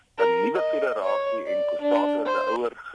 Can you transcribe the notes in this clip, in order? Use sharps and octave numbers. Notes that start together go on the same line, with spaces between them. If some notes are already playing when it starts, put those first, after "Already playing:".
A#4
D#5
C#5
D5
D4
C5